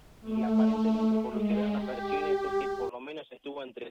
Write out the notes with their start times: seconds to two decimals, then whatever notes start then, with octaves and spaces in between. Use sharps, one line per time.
0.21 A3
1.29 G#3
1.74 G4